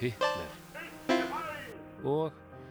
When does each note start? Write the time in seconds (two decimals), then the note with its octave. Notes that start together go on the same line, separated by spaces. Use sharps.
0.21 C5 D5 A5
1.09 C4 E4 F4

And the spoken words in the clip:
Hitler og